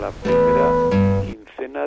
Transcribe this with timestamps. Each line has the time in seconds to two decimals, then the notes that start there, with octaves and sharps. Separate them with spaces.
0.25 E2 G#2 A3 B4
0.91 G2